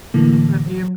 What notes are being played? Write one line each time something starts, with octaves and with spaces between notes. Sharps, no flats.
A2 D3 E3 A#3